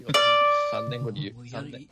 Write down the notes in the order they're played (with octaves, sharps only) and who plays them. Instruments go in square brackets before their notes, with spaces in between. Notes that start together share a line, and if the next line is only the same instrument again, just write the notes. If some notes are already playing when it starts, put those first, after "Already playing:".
[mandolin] D5